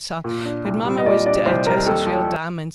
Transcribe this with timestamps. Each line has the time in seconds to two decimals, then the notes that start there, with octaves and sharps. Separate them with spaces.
0.24 A#2
0.45 D4
0.65 C2
0.85 G3
0.97 D#5
1.06 A#2 D5
1.26 D4 D5
1.46 C2 C5
1.66 G3 A#4
1.86 D#2 A4
2.07 F3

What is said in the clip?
song. But Mama was uh, Joseph's real diamond,